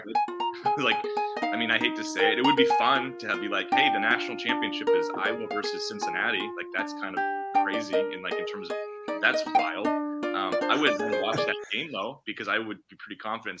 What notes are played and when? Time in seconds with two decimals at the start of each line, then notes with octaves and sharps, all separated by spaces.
0.15 G#5
0.28 F4
0.40 A#5
0.65 G#4 G#5
0.91 G#5
1.04 G#4
1.17 G#5
1.37 D#5
1.42 D#4 F5
1.81 D#4
2.19 A#4 G5
2.44 A#5
2.57 A#4
2.70 G#5
2.95 F4
3.34 F4
3.72 D4 G5
4.11 F4
4.49 D4
4.87 A#4
5.25 G#4 D5
5.51 F5
5.64 G#4
6.01 F4 G#5
6.40 F4
6.79 D4
7.17 G4
7.55 D4 G5
7.73 D5
7.93 A#4 D#5
8.31 G#4 D#5
8.70 G#4 D#5
9.08 D#4 D5
9.34 D#5
9.46 D#4
9.55 G5
9.59 F5
9.85 D4 D#5
10.23 F4 D5
10.52 D5
10.61 D4 C5
10.87 D5
10.99 G#4
11.12 C5
11.38 G#4 D5